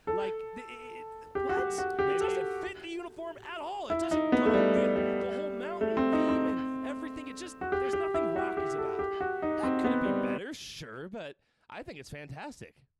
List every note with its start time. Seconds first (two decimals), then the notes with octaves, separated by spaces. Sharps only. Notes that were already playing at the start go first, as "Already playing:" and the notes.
0.07 A4
1.35 G4
1.49 F#4
1.57 G4
1.78 F#4
1.99 G4
2.21 A4
3.90 E4
4.11 D#4
4.32 B3
4.46 A3
4.54 G3
4.75 G3
4.96 G3
5.81 A3
5.97 C4
6.13 D#4
6.29 C4
7.61 F#4
7.72 G4
7.93 G4
8.14 E4
8.36 F#4
8.57 G4
8.78 A4
8.99 G4
9.21 F#4
9.42 D#4
9.63 C4
9.84 B3
10.05 G3